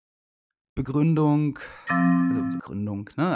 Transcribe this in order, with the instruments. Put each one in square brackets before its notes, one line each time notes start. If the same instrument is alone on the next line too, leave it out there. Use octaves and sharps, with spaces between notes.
[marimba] F3 C4 D6 E6 A6 A#6